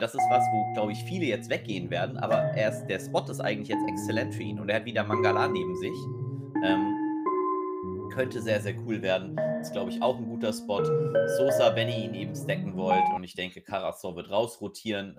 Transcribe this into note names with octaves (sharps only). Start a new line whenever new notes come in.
A#2 F#5
A#2
A#2
C#3
A#2
C#3
A#2
C#3
A#2
D#3 D#5
C#3
A#2
C#3
G#2 D#4
F#2
G#2
A#2
G#2
F#4
A#2
C#3
A#2
C#3
D#4
D#4
F#4
F#2
G#2
A#2
G#2
A#2
G#2
G#2
A#2
A#2
C#3
D#3
A#3 D#5
D#3 A#4
C#3
A#2
C#3 C#5
A#2 D#5
C#3
D#3
C#3
D#3
F#3
G#3
F#3 G#5